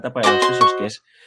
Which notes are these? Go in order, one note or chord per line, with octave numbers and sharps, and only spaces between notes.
F#4 A4 C5 D#5 D6
C6
C#6